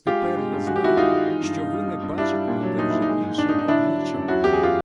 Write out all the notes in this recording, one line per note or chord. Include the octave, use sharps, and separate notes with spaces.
G#3 F4 G4
G2
G#3
G2
G#3 F#4
G4
D#3 E4 F#4
G#3 D#4 F4
G#3
E3
G2
G2
G3
G2
G2
G3 D4 E4
G3
A#2
F#3
A#2 D#4
A#2 E4
D#4
G#3
G#2
G#2 D4
D#4
G#2
D#4
D3 D4 E4
F#3
F#3
F#2
F#3 E4 F#4
E2 G4
G#4
F4 G4